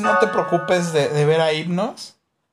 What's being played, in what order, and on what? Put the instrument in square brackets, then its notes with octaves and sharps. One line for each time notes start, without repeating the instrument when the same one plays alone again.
[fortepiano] C#5 F#5 A5 D#6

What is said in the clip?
no te preocupes de, de ver a Hipnos.